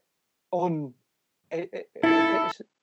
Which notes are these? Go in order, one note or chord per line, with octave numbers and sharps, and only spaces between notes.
E4 A4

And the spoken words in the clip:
on it, it, it's